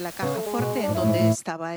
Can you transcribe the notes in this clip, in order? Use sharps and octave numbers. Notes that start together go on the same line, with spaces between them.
C#3 B3
A3
G#3
B2
G#2 D4
F#2 E4
A2
G#2
A2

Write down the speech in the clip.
la caja fuerte en donde estaba